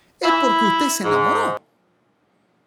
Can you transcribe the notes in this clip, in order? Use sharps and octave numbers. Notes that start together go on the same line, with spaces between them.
E4
G#2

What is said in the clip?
es porque usted se enamoró.